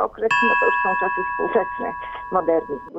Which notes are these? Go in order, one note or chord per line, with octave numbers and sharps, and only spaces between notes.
B5 C#6 G#6 A6 E7